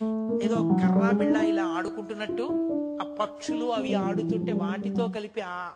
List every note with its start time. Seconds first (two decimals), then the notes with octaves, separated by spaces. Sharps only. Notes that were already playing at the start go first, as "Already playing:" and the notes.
Already playing: A3
0.29 A#3
0.43 A3
0.55 E3
0.70 F#3
0.83 F#3
0.96 G3
1.09 G#3
1.19 D4
1.30 D#4
1.39 E4
2.29 F4
2.49 E4
2.69 D4
3.48 D#4
3.76 C4
3.89 G3
4.02 F3
4.16 E3
4.29 F3
4.42 F3
4.49 G#3
4.54 G3
4.68 G#3
4.82 G3
4.95 F#3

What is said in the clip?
ఏదో కర్రా బిళ్ళ ఇలా ఆడుకుంటున్నట్టు ఆ పక్షులు అవి ఆడుతుంటే వాటితో కలిపి ఆ